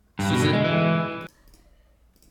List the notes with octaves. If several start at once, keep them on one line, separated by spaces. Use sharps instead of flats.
G2
B2
D3
G#3
E3